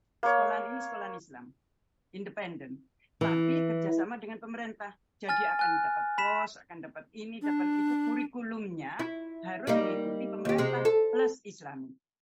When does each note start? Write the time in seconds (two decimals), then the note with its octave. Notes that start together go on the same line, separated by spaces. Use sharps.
0.23 A#3 C#5
3.21 E3
5.29 G#5 F6 A6
5.59 G#5 F#6
6.18 B5 B6 E7
7.42 D4
8.99 E4
9.67 G3 A#3 D#4
10.45 D#2 G4
10.58 C3 G#3
10.85 A4